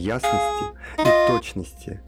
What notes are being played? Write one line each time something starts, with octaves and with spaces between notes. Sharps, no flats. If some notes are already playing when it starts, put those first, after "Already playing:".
G#4 F5
D#4
F4 D#5